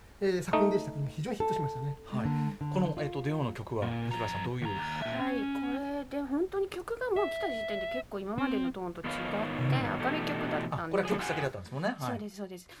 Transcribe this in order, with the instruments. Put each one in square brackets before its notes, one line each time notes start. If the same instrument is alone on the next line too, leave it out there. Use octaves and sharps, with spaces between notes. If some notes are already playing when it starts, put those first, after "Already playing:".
[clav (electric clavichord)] A3 D#4
[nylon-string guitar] A4
D3
D3
F4
[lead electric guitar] A#2
F2 A#5
D#2 A#5
A#2 E5
C#4
E5
C4
[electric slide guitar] G#2 D#3 B3 F4 C#5 F5
B2 D3 E3 A3 D#4 G4
G3 G#4
F4 G4 F#5 G#5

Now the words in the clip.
えー作品でしたけども非常にヒットしましたね。はい、この、えっとデオの曲は藤林さんどういう？はい、これで本当に曲がもう来た時点で結構今までのトーンと違って明るい曲だったんで、あこれは曲先だったんですもんね、はい、そうですそうです。